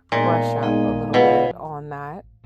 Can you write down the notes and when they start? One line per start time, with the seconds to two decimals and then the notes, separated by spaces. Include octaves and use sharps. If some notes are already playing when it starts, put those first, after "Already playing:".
0.12 A#2 G#3 B3 D#4 G#4 D#5
0.63 G#3 B3 D#4 G#4 D#5
1.13 B2 F4 G#4 B4 F5